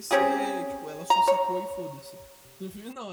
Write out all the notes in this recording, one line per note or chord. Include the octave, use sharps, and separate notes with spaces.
C4 C#4 G4 G#4
A#5
C#5